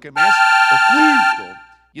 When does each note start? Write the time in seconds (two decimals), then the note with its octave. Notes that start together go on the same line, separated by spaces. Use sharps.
0.17 G5 A5 F6